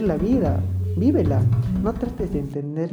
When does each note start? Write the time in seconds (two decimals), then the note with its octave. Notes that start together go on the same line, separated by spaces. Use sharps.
0.06 G#3
0.19 G#3
0.32 F#2
0.45 F#2
1.25 G#2
1.39 B2
1.52 C#3
1.66 F#3
1.75 B3
1.86 C#4
1.95 B3
2.06 B3
2.19 G#3
2.33 G#3